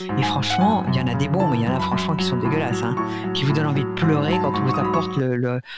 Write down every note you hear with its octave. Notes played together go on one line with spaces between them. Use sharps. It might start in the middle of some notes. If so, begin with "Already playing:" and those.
Already playing: F#3
G#2
G#5
G#2
F#5
F#2 G#5
F#2
C#3
E3 A5
F#2
B5
F#2
F#3
A2
F#3
A2 C#6
F#3
A2
F#3
G#2
F#3 A5
B5
G#2 C#6
C#6
D#6
F#3 B5
C#6